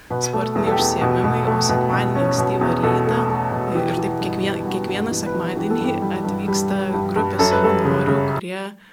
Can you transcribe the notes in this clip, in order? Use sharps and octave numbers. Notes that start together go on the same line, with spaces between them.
B2 B4
A3
A4
E2
A4
G4
E2
B2
B2
A3
B2
B2
C#4
B2
E2
B2 A4
A3
A3
B2
E3 G4
E3
G2
G3
G2 F#4
G2
G4
E3
B4
E3
E3 G4
A4
G2 G4
G3
G2
G3
G3
G2
G2
F#2 A4
B4
G3 A4
C#3
C#3